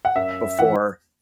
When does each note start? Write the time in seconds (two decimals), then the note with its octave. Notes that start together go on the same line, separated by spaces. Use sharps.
0.05 F#5
0.16 F#2 E5
0.59 E3 F#5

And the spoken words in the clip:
before